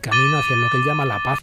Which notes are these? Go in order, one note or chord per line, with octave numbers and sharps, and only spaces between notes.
D6 A6 D#7 G7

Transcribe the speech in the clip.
camino hacia lo que él llama la paz